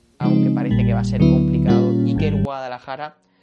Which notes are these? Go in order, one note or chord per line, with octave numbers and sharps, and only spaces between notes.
C#3 F3 G#3 C4 D#4
A#1 A#2 G3
D2 D3 F#3 B3 E4
A#2 G3 A#3 C#4 F4
G#1 G#2 D#3 G3